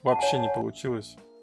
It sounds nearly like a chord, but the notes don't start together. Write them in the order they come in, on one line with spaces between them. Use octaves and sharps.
A5 F#5 G#5 C#5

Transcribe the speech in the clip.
вообще не получилось.